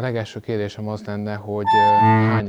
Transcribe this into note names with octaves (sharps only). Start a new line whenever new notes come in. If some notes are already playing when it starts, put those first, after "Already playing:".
A5 A6
A2